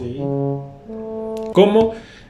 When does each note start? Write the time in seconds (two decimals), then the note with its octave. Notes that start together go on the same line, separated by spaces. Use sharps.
0.17 C#3
0.88 A3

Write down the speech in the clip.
Sí. ¿Cómo?